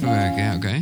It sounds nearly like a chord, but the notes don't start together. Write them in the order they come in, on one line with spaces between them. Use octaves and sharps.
C#4 F5 F4